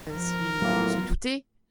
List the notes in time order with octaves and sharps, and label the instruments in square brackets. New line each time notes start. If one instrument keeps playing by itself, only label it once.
[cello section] F3 [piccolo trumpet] A#4
[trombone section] A2 A#3 [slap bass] F#3 [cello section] B3 F4